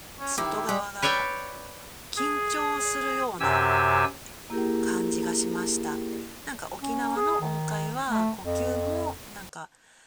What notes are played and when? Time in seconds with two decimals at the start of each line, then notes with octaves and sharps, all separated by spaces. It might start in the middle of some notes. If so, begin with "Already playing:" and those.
0.20 C#4
0.38 D#3 E4 G4
0.69 G3
1.02 B4 C#5 D5 E5 G5
2.16 G#4
3.40 F#2 C3 G4 G#5 E6
4.50 A#3 E4 G4 G#4 A#4
6.81 C#4
7.16 G#4
7.41 D#3
8.08 A3
8.44 F2